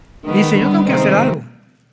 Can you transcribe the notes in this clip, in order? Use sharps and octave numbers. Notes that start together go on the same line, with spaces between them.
D#3 G#3 B3
D3 G3 B3
C3 D#3 G#3 C4 D#4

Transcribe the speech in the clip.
y dice, yo tengo que hacer algo.